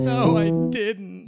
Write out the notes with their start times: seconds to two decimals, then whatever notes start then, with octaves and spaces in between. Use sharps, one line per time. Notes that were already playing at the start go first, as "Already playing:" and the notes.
Already playing: C3
0.24 E3
0.56 B3